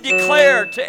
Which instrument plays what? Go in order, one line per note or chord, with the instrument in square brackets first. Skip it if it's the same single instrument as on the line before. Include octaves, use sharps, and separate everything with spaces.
[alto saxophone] F#3 [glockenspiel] E7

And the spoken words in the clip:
declare to